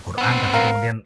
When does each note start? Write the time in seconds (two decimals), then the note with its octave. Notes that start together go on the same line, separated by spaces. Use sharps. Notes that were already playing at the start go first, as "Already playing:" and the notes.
0.18 B3 C4
0.53 A#4 F5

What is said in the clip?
Quran, tapi kemudian